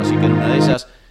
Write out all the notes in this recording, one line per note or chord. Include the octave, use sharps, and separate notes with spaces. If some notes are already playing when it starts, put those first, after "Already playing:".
Already playing: G#2 D#3 D#4 F4